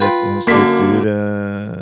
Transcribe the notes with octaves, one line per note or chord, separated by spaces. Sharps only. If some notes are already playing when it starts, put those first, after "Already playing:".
F4 B4 G5
F#2 D3 A#3 B6